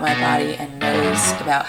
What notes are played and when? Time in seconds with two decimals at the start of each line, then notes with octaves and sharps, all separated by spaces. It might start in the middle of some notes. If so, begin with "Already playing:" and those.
0.08 B2
0.82 A2
0.93 G#2
1.03 F#2
1.13 G#2
1.23 F#2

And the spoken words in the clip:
my body and knows about